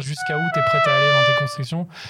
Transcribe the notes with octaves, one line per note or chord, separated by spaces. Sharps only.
F#5
E5
D5